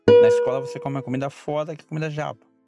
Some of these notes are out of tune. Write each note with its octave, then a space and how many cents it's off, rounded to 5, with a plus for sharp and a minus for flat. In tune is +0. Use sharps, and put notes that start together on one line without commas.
B4 -40